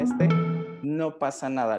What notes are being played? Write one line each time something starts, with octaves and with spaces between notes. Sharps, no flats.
B3
C#4
E3
A4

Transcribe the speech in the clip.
este, no pasa nada.